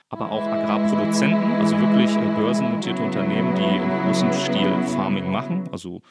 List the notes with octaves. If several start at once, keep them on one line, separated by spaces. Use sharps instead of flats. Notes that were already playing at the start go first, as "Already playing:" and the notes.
E3 G#3 E4
C#3 F#3 B3 E4